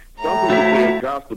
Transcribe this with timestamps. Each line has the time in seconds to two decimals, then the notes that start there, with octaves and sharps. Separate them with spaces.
0.19 A2 A#5
0.50 A3 E4 F#4 C5 F5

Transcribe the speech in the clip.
Some people say it's gospel.